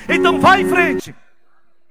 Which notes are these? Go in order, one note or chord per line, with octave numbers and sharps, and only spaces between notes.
F#3 C#4
G#2
G#2
F#3
F#3